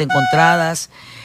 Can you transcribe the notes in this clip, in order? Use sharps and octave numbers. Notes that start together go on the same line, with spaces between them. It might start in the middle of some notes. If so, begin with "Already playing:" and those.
F#5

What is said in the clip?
encontradas,